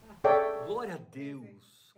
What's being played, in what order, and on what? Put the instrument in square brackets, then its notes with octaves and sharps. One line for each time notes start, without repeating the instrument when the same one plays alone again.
[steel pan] G#4 A4 C#5 D5 E5 G5